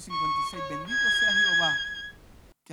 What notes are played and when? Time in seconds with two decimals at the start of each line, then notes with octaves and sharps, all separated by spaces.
0.11 C#6
0.56 C#5
0.88 G#6